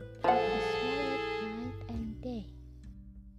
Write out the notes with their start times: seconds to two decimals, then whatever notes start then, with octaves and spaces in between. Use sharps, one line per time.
0.24 F3 G#4 A4 F#5